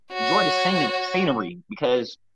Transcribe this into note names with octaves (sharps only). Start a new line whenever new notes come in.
F#4 C#5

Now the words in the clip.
enjoy the scenery, scenery because